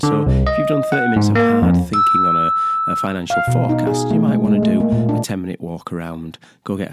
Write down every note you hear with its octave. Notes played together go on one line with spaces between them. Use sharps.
D3
C2
D#5
F#5
G#2
A#3
F2
E6
F5
B2
D#4
G#4
A3
G#3
G#3
A3
A#3
A#2
D4